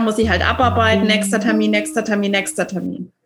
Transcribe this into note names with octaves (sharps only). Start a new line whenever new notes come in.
E2
F#2
G3
D#4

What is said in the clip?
muss ich halt abarbeiten, nächster Termin, nächster Termin, nächster Termin.